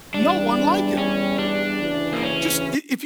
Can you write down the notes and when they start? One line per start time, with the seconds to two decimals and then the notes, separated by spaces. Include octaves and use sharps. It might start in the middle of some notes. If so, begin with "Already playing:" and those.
0.14 E2 E3 G3 D4
0.98 C#4
1.39 D4
1.82 D2 C#3 E3
2.13 A#3
2.23 C#4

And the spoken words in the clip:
no one like him. Just if